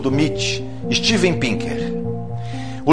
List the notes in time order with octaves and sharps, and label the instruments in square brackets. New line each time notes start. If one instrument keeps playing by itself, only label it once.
[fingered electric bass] A#2 [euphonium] G3
[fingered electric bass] A#2
C4
[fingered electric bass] F3 [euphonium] A#3
[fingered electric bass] A#2
A#2
C4
F3
A#2
A#2
C4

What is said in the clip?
do MIT, Steven Pinker. O